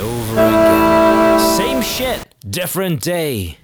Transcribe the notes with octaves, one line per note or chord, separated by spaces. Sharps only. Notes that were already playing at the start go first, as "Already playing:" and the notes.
G3 A3 E4